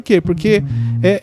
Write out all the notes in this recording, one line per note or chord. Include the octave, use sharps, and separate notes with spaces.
F3
D#3
D#3
C#3
A#2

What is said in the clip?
quê? Porque é,